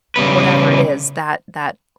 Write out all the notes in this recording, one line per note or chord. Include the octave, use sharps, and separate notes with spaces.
C#3 G3 B3 B4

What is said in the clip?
whatever it is, that, that